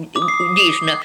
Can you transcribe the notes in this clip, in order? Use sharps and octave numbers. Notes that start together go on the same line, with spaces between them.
D6
D#6
C7